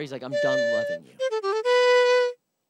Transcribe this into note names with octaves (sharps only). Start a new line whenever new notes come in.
D5
C5
A4
G4
A4
B4